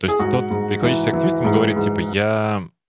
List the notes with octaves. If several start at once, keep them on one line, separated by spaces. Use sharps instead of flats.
G#4
G#2 F#4
G#2
E3
E3
G#2
G#2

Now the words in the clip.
То есть тот экологический активист ему говорит, типа, я